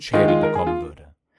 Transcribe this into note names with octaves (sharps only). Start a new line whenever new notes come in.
D#3 G#3 D#4 F4
F4
A#4
G#4
F4